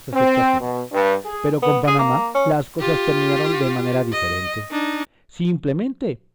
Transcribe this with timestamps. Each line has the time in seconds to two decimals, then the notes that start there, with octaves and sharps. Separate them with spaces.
0.13 C4
0.61 B2
0.92 G2
1.24 G#4
1.63 B3
1.87 G#4
1.99 A#3
2.35 C#4
2.79 F4 G4
4.12 D#5
4.71 D4 D#4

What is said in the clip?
su aceptación. Pero con Panamá las cosas terminaron de manera diferente. Simplemente